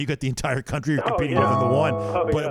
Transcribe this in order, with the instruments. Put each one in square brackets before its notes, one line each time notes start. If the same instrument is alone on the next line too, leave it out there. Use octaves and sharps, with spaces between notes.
[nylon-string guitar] G#2 [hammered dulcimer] E3 C#6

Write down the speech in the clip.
You got the entire country you're Oh, competing with yeah. in the one. Oh, but yeah.